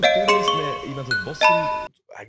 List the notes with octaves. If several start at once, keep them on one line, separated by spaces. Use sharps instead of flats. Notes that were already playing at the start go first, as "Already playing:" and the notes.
C#5 D#5 F5 D7
G#4 C6 C#7 E7
C#6
F#6
D#5 A5 B5